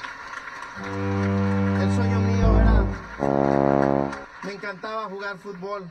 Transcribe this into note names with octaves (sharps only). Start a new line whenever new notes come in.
G2
A1
C#2